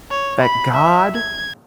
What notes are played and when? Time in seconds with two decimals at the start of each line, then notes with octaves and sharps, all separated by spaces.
0.11 C#5
0.42 B5
0.74 E5
1.14 G#6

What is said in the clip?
that God,